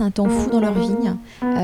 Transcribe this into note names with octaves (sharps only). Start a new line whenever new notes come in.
A#3
G#3
A#3
G#3
A#3
A#3
B3